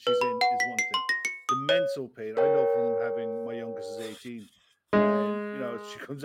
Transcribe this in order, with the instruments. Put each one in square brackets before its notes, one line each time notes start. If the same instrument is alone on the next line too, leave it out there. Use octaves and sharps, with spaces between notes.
[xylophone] B4
B5
F#5
B6
C7
C6
A#6
C#7
D#6
C#5
[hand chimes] A#4 C#5 G5
[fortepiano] G#3